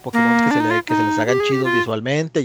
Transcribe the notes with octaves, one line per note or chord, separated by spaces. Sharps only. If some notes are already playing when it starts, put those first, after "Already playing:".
A#3
D4
D#4
F4
D#4
G4
G#4
G4
F4